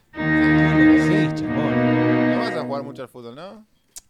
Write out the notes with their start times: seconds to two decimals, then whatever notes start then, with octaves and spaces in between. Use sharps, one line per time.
0.17 D#2 D#3 A#3 D#4
1.44 B2 A#3 D#4